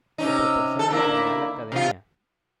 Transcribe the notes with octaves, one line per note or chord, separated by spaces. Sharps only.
C3 C#4 D#4
A4
D3 A#3 E4
C3 F4